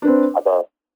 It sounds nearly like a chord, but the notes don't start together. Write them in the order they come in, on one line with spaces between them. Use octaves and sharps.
D4 B4 C4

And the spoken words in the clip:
aber